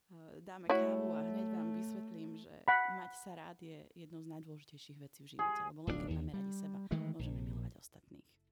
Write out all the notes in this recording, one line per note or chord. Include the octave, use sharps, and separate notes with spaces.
A3 E4 F#4 C#5
F#5 B5
G#4
D1 B1 C#3 D4
D#2
G3
D#3 E3 G#3 A3
A#1